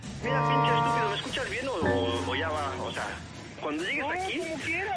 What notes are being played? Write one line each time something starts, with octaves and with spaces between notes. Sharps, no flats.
D3 A#3 A#4
F#2 C4 D5 A6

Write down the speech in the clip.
Mira, pinche estúpido, ¿me escuchas bien o, ya va? O sea, cuando llegues No, aquí, quieras.